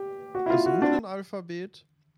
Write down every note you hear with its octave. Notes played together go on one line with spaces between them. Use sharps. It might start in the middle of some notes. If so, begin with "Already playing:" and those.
Already playing: G4
F#4
E4
F4
F#4
D4